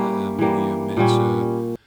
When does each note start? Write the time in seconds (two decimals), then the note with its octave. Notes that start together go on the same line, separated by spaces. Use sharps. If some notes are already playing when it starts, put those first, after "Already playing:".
Already playing: G3 A#3 C#4 E4
0.39 E3 G3 A#3
0.97 A#2 G3 C#4